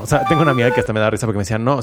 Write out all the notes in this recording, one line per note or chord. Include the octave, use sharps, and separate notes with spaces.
G5
D6
F4
B4
A5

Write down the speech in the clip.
O sea, tengo una amiga que hasta me da risa porque me decía, no, o